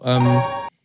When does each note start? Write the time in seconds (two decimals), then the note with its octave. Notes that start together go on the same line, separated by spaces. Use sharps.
0.16 G5
0.20 A#5
0.25 C#5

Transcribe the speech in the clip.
Ähm,